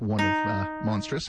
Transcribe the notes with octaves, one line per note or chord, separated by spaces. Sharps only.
D#4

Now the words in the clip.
one of uh, Monstress.